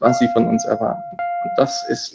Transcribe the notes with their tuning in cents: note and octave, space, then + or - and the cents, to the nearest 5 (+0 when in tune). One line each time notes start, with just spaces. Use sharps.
F5 -15
F5 +0